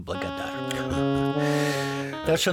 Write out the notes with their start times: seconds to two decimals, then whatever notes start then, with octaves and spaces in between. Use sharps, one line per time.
0.15 C#4
0.55 C3
0.94 C#3 C#4
1.34 D3
1.73 C#3
2.13 D#4